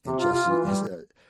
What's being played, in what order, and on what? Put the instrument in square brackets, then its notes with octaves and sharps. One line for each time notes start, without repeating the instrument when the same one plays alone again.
[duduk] C3
F4
F4
E3
G3